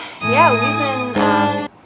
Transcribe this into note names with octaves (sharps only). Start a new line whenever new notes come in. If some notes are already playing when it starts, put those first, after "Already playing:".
A2 G#5 D#6
G#2 D4